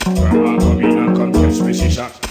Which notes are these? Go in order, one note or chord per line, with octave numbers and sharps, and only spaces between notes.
F#3
A#3 D#4 G#4
F#3
A#3 D#4 G#4
F#3
A#3 D#4 G#4
F#3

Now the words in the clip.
Grandma come in and come catch me she shot.